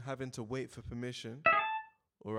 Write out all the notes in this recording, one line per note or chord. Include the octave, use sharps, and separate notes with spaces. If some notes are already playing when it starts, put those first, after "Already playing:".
E5
G#4
A5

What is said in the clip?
having to wait for permission, or